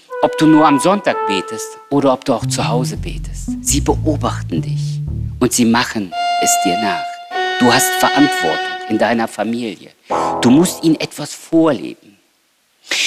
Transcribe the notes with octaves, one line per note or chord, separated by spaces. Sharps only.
B4
A4
C3
D#3
F1
B3
B1
A1
D3
D1
F5
F#4
E2 B2 G#3 B3 C4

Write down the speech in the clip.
ob du nur am Sonntag betest oder ob du auch zu Hause betest. Sie beobachten dich und sie machen es dir nach. Du hast Verantwortung in deiner Familie. Du musst ihnen etwas vorleben.